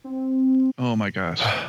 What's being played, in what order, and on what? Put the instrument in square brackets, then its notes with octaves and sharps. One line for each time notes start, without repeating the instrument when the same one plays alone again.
[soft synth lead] C4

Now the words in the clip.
Oh my gosh.